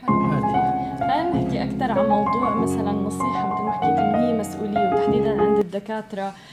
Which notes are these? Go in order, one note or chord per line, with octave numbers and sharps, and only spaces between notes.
C#2 C3 F3 G#3 C6
C6
G#5
F#5
F5
C#2 C3 F3 G#3
C#5
G#5
C6
C#6
F#2 C#3 F#3
C6
F#5
C6
G#5
F#2 D#3 A#3 F#5
F5
D#5
F5
G#4
C#2 C#3 G#3
G#4